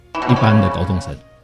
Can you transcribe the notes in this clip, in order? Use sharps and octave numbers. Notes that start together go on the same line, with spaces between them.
E3
B2
G3
C#4
C#3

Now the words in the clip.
一般的高中生。